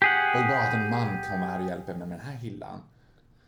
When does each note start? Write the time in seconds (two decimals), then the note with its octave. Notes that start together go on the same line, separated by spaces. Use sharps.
0.02 G4 G#4 F#5